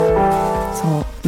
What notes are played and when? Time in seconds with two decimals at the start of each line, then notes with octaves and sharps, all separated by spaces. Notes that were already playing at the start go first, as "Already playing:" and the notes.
Already playing: E3 A4
0.16 G3